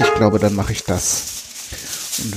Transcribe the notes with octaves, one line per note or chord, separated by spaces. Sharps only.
G#4 A4 F5 G#5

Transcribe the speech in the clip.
Ich glaube, dann mache ich das und